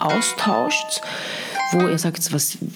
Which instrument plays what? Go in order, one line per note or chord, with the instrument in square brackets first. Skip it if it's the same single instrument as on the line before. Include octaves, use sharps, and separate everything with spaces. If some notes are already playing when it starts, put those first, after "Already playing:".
[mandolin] F#4 B4 F5
D#5 A5
G5 C6
D#4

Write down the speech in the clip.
austauscht, wo ihr sagt, was,